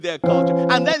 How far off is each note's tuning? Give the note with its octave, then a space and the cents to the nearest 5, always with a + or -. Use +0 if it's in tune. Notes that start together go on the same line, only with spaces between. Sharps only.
F3 -45 C#4 -45 F5 +0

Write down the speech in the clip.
their culture. And then